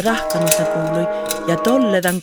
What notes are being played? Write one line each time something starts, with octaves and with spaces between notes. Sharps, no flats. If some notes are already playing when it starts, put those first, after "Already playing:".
D#3 E4
G#3 C#4
A#4
D#3 G#4
G#3 C#4 A#4
E3 A#4
B4
G#3 D#4 C#5
D#5
E3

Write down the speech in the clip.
rahkanusa kuului ja tolledan